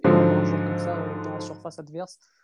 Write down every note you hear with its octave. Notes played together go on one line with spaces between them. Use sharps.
G#2 D3 F3 F#3 C4